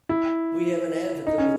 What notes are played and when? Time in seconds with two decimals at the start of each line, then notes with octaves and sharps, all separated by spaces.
0.09 E4
1.27 D#4
1.38 C#4